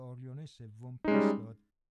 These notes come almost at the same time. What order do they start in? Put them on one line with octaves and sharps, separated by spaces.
D#4 G#3 C#4 G3